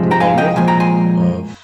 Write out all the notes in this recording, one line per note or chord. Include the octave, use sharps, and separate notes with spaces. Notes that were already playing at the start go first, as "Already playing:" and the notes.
Already playing: F2 C3 F3 G#3
G5 A#5
F5 G#5
D#5 G5
A#2 F3 G#3 G#5
G5 A#5
G#5 C6